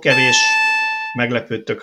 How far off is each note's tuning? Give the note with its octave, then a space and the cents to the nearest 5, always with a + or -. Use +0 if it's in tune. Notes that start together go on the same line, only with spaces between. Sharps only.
A5 -5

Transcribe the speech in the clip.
kevés, meglepődtök